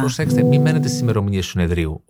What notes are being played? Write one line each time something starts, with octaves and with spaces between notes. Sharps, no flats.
A#2 D3 E3 G3 B3